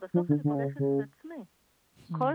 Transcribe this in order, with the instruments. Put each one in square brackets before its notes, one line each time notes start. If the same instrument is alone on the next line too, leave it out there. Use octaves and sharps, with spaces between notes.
[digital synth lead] F3
D3
D3
C#3
C#3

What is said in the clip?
בסוף אני פוגשת את עצמי, כל